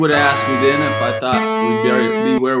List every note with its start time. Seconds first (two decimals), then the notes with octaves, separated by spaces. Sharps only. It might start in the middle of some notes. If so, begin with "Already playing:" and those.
0.13 C#5 E5
1.33 A3